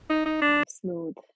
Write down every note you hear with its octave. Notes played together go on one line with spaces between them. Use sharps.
D#4
D#4
D4